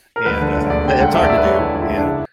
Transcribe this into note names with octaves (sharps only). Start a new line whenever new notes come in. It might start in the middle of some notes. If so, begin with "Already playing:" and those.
A#4
D2 B4
D3
E1
D2 D5
D3 G5
E1 F#5
E1 E5
D5
E1 E5
B4
E1 C#5
D3 E4
E1
E4
E1
D4
C#3 E4